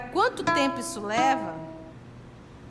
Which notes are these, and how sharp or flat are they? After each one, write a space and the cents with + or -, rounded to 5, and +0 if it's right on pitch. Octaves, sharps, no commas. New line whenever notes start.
E4 +35
E4 -45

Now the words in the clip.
quanto tempo isso leva?